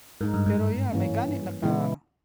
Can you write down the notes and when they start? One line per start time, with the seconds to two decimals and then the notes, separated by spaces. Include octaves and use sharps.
0.21 G#2 G#3 D#4 A#4
0.34 G2
0.46 G#2
0.93 E3 A#3 C#4
1.63 A#2 C#3 E3 G#3 B3 E4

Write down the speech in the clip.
Pero yeah, may gani naka